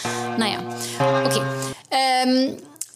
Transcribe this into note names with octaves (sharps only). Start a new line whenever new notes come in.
A#2
C3